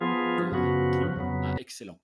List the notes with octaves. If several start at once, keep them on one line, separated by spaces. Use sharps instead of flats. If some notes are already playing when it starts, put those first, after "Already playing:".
Already playing: F3 B3 F4 G#4
F#2 C#3 F3 B3 F#4
F2 C#3 F#3 B3